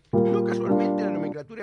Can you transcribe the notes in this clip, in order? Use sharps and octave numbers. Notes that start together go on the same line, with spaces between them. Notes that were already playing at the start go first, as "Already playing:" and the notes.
A#2 G3 A#3
G3 A#3 D4 F4